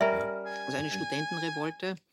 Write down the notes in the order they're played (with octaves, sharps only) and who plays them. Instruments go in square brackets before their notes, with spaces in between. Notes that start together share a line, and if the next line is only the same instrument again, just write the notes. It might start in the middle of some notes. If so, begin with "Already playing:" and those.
[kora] G3 C#4 A#4 [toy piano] E5
[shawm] G#5